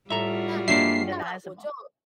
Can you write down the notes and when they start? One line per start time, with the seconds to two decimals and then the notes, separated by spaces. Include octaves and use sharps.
0.10 A2 G3 F4 F#4 A4 E5 A#5
0.68 G2 F#3 G#3 A#3 D4 E5 C7